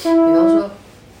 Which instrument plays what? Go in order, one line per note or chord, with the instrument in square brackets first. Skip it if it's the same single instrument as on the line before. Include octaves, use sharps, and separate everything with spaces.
[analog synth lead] E4